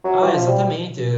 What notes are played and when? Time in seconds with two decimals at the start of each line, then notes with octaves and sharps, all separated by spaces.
0.04 F#3
0.22 E3
0.26 F3
0.47 G3